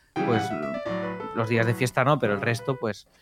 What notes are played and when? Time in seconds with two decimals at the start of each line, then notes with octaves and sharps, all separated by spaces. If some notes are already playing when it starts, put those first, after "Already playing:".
0.16 C#3 E3 G3 G5
0.33 F#5
0.50 E5
0.63 E5
0.74 D5
0.85 A2 F#3 D5
1.03 B4
1.20 A4
1.37 B4
1.54 A2 F#3 B4
1.66 B4
2.25 C#3 G3
2.59 B4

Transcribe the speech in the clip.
pues, los días de fiesta no, pero el resto, pues,